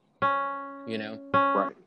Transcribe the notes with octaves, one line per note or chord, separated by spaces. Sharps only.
C#4
C#4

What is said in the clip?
You know? Right.